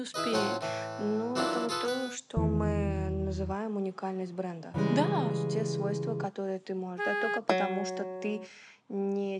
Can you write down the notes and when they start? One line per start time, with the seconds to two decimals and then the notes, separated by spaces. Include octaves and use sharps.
0.14 E4 G#4 B4 D#5
0.32 A2 F#3 C#4 F4 C5 F#5
0.61 A2 E3
1.36 E3 F#3 A#3 D4 E4 F4
1.69 F4 G#4 A4 B4
1.85 B3 B4
2.37 E2 D#3 E3
4.74 C#3 E3 G3 G#3
6.99 G#4
7.49 F#3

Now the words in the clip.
успеет. Ну, это вот то, что мы называем уникальность бренда. Да. То есть те свойства, которые ты можешь дать только потому, что ты не